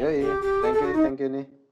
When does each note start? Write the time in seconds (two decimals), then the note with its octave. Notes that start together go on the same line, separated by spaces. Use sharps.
0.21 G4
0.42 G4
0.62 A4
0.73 A4
0.83 F#4
0.93 D#4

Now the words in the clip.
Yoi, iya. thank you thank you nih.